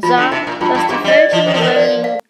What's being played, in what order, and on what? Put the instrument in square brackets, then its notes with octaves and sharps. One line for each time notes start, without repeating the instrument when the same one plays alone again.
[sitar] F3 [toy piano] F4
[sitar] D3
[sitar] C3 [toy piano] D#4
[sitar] A#2
[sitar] G2 [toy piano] F4
[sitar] G2
[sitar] G#2 [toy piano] G4
[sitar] G3
[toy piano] D#5
D5
[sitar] F3
[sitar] D#3 [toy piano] C5
[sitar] F3
[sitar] D#3 [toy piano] A#4
[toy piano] C5
[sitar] F3 [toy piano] D5
[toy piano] F5